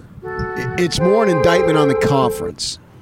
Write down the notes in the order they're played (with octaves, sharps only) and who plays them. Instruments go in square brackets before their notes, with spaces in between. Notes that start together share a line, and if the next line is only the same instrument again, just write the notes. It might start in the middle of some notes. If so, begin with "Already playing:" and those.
[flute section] F#4 A4
G#4 C5 G5
[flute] A4